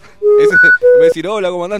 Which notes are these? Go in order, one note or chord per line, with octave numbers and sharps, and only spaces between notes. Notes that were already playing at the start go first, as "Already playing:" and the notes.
G#4
F#6
B4